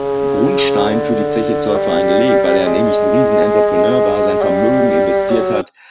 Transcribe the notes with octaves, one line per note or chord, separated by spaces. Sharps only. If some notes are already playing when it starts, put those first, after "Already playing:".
Already playing: C#3
D3
G3
G#3
G3
F#3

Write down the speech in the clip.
Grundstein für die Zeche Zollverein gelegt, weil er nämlich ein riesen Entrepreneur war, sein Vermögen investiert hat,